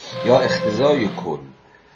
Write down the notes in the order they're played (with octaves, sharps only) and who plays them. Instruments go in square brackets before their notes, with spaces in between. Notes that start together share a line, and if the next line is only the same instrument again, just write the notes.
[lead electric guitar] C2 F3 [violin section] C5